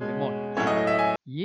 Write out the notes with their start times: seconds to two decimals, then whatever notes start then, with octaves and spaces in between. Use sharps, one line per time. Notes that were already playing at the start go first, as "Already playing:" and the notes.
Already playing: B2 G#3 C#4
0.57 A2 F#3 A3 C#4 C#5
0.67 D#5
0.77 D#5
0.87 E5
0.99 G#5